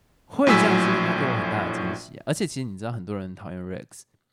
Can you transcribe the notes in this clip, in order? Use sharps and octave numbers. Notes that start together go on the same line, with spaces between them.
A#1 A2 F#3 G#5 E6 B6